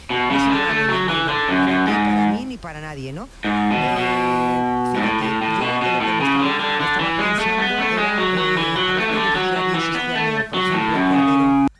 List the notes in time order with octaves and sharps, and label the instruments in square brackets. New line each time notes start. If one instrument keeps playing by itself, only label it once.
[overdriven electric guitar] B2
C#3
D3
A3
F#3
E3
D3
F#2
F#2
G#2
G#2
B2
B2
G#2
A2
A2
A2
B2
B2
A2
C#3
D3
D3
D3
E3
G#3
A3
B3
A3
G#3
F#3
F#3
E3
F#3
A3
E3
D3
F#3
F#3
E3
B3
A3
F#3
A2
F#2
C#3